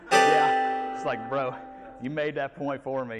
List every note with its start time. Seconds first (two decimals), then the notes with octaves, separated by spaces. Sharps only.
0.11 C4 D#4 G4 A4 B4 D5